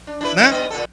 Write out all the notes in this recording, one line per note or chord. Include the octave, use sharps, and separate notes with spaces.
D4
D4 E4 B4
F2 D#4
G2 B3 D#5
A#2 D3 A4